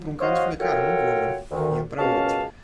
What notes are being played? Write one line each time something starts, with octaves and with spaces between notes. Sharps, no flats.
F#4 C5 C#5 D#5 F5
F4 F#4 A4 A#4 C#5 G5
D2 D#3
C#2 B2 C#4 A#4 F5 A5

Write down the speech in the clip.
para um canto e falei, cara, não vou, mano. Ia para outro.